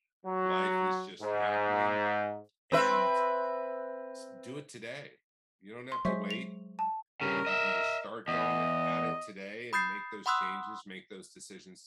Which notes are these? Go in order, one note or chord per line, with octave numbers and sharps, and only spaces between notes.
F#3
G#2
C4 B4 E5
C6
F#3 G#3 C5 E5 C#6
F7
A5
G2 C#3 A#4
D#5 E5
E2 D#5
B5 D#6 G6 A6 C7
F#5 B5 C6 D#6 E6 F#6